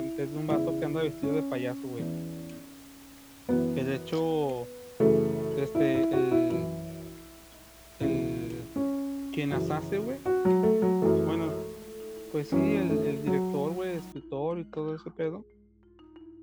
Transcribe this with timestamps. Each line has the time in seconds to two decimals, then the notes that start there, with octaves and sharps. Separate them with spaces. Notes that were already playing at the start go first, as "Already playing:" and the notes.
Already playing: E4
0.48 E2 C#3 E3 E4
1.23 C#4
1.99 E2 E3
3.49 F#2 E3 B3
5.00 F#2 C#3 E3 A3
5.75 E4
5.94 E4
6.13 F#4
6.31 E4
6.50 F#2 E3 E4
8.01 C#2 C#3 E3 E4
8.76 C#4
9.51 F#2 C#3 E3
10.26 F#4
10.45 F#3
10.63 A3
10.82 F#3
11.02 F#2 E3 A3
12.52 F#2 E3 C#4
12.90 A3
13.27 F#3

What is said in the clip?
Es de un vato que anda vestido de payaso, güey. Que de hecho, este, el, el, quien las hace, güey. Bueno, pues sí, el, el director, güey, escritor y todo ese pedo.